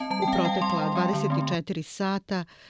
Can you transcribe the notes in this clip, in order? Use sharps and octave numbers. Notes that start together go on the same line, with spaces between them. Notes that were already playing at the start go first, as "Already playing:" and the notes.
Already playing: C4 D#5 A5
G3 A5
G5
C4
F5
G3 G5
C4 C6
G3
C4
D3
A3 C4